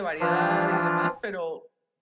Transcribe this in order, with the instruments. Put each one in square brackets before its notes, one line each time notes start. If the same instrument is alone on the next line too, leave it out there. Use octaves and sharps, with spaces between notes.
[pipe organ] E3 F3 D4 F4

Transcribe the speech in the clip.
variedad y demás, pero